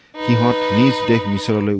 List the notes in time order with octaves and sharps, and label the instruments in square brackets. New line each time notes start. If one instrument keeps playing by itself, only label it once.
[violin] D#4 B4